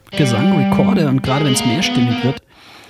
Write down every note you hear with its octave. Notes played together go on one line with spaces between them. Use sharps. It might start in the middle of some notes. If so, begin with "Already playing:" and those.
G3
G#3
G#3
A#3
B3
A#3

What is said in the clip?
Gesang recorde und gerade wenn es mehrstimmig wird,